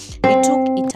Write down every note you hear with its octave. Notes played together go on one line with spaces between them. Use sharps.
C4